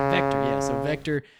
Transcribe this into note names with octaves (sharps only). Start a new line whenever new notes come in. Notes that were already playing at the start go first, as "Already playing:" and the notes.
Already playing: C#3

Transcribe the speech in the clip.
Vector, yeah. So Vector,